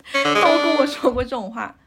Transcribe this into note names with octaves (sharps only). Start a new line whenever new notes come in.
C#4
D3
G#3
D4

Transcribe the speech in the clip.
都跟我说过这种话。